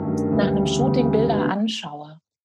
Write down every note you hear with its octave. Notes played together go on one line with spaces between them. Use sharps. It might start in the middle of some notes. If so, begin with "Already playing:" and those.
Already playing: G2 D#3 F#3 A3 C#4
D2 C#3 E3 G3
D2 C#3 E3 G3
A2 F#3 B3 D4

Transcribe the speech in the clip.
nach einem Shooting Bilder anschaue